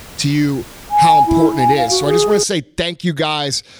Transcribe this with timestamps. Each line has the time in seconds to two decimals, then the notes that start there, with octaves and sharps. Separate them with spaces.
0.91 G#5
1.27 E4
1.58 G#5
1.77 F5
1.90 F#4
2.08 G#4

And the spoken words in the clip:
to you how important it is. So I just want to say thank you guys